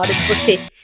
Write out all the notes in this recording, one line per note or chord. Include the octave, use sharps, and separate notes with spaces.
G#2
B2
E2